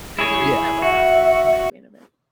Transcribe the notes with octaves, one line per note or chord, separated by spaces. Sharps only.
E4 G#4 C#5
F#4 E5